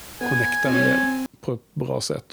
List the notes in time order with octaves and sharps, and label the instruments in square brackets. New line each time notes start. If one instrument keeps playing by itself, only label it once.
[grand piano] B3 [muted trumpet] G#5
[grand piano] C4 [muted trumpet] G#5
[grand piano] C#4
C4